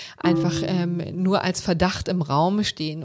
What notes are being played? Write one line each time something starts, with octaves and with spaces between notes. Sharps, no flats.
D3 E4